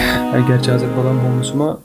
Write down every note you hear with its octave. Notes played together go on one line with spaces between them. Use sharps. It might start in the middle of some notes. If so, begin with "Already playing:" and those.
Already playing: B3 D#4 F#4
D#3 G#3 C4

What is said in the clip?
garchi hozir bolam bo'lmasimi